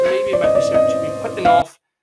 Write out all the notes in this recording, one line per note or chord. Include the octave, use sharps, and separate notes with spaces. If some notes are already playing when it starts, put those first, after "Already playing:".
Already playing: C5
D5
D#5
D5
D#5
F5